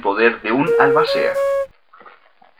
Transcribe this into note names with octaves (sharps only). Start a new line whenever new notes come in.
A#4
C#5
C#5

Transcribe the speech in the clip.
poder de un albacea.